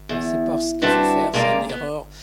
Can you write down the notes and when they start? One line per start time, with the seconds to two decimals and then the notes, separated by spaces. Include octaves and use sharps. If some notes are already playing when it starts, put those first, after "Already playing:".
0.09 E2
0.82 G3 C4 D4 E4 F#4 B4
1.33 G2 G#3 A#3 D5 A#5
1.69 B3